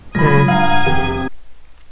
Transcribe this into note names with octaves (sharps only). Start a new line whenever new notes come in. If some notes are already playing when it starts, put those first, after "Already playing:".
C#3 F#3 G#3 F4 B5 D#6 G#6 A#6
G2 F5 F#5 G#5 A#5
F1 C3 C4 G5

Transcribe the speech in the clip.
hmm